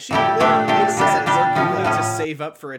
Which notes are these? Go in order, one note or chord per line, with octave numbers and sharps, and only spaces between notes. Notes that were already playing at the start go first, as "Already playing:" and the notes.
A#2 A3 E4 G4
A#2 A3 D4 G4
A#2 A3 D4 G4
A#2 G3 D4 G4
A#2 G3 D4 G4
A2 F3 C#4
A2 F3 C#4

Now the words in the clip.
She literally, Literally said, says, "Work it "You need out." to save up for a